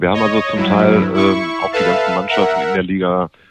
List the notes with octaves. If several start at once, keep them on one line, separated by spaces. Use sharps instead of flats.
C#5 D#5
G2 F#3 E4
E4 C#6
A4 B4 E5 F5 A5
A#4 E5 F#5